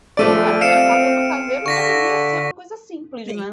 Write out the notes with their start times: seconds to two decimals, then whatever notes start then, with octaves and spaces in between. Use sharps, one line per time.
0.17 F3 A3 D5 D7 D#7
0.61 C4 F5 C#7 D7 E7
1.66 D3 C#6 A#6 B6